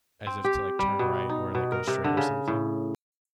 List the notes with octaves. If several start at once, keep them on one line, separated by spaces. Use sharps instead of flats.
C4
G4
G3
B2
D#4
B2
A#4
C3
D3
C#3
A2